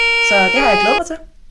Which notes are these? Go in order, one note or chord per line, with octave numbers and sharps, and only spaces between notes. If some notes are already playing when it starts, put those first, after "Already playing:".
Already playing: A#4
G#4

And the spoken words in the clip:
Så det har jeg glædet mig til.